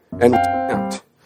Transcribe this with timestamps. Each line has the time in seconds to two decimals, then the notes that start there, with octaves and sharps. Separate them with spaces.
0.12 F#2
0.33 C4 F5 G5
0.53 C4
0.74 G3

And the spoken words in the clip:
and went.